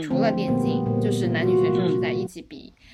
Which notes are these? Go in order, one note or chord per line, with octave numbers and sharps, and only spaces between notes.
D3 F3 A3 C4
A#2 G3 A#3 B3
A#2 G3 A#3
C3 E3 G3 A#3 F4
F#4
C3 E3 G3 A#3
A#2 G3 A#3